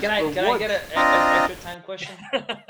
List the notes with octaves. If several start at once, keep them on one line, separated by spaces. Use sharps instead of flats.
C4 D4 F4 D#5 A#5